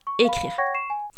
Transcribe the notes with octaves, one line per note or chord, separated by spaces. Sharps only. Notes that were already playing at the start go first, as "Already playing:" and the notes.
C#6
F5 B5
C#5 F#5 G5 C#6 G#6 A#6
C#6 C7 E7
G#5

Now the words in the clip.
écrire.